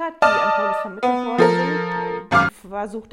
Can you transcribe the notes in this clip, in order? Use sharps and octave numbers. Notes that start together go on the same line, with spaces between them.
D5 D#5 A5 F6
B3
F3 A4 A#4
G#1 F#2 F5 D6 F6